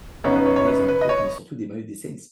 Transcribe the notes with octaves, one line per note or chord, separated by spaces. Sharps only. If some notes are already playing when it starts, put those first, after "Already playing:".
F#2 C#3 B3 D#4 C#5
B4
C#5
C#5
B4
B4
D#5
C#5